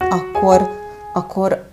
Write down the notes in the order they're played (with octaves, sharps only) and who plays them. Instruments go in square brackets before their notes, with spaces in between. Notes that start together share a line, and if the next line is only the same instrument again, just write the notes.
[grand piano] F#4 F#5
G#4 G#5
G#4 G#5